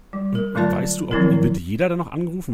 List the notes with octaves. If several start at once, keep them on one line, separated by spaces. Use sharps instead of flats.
G3
A#4
D3 F#3 A3 F4 D5 A5
D#3 F3 F#3 C4 E4 A#4